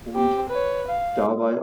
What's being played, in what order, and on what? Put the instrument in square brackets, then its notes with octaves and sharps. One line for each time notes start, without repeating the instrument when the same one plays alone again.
[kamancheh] C4 G4
B4 C#5
F5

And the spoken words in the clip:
und dabei